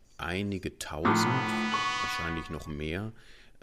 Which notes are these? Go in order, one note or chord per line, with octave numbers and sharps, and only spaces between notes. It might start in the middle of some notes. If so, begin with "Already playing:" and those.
A2 D3 D#3 F3 B3
C#6 F#7